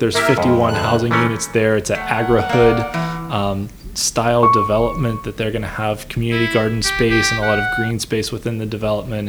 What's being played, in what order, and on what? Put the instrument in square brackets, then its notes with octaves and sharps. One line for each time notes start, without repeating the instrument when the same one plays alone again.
[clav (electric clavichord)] A#3 E4 G4 [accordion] A#4 E5
[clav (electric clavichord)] F2 [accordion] G#3
[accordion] D2 D3 F#6
[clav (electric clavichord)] E3 A3 C#4 [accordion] A#4
[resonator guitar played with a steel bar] A3 [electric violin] A#4 F#5
[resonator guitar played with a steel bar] A#3 D5
E3
[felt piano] C#6
[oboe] E4
G4
G4
F#5